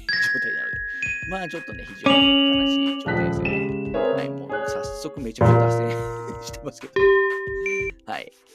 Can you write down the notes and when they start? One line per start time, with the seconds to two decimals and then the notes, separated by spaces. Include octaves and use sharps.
0.09 G#6 A#6
1.03 D#7
2.06 C#4 D6 F7 F#7
3.05 D#1 C#2 F3 A5 F#6 B6
3.44 C#3 G#3 G4 E7
3.94 C4 G#4 A#4 B4 C#5 E5
4.12 C#3
4.49 G#4 C#5 F#6
5.41 A#2
6.96 G4
7.66 D7